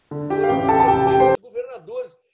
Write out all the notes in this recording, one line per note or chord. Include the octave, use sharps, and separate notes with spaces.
D3
G4 G5
F5
A1 G4 G5
A4 A5
A5
F1 G4 G5
G4 G5
C5